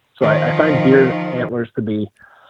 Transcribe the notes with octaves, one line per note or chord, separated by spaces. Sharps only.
D#3 F3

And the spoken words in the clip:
So I, I find deer antlers to be